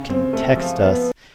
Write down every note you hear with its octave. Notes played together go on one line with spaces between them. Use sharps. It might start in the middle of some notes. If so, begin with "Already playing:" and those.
Already playing: C#3
C4
A3
F3
B3